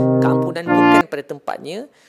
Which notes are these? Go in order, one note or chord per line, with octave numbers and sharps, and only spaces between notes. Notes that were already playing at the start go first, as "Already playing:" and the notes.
Already playing: C3 D#3
A#2 F3 D4 F4